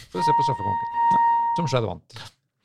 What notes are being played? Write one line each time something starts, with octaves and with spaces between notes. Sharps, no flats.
A#5
A#5
A#5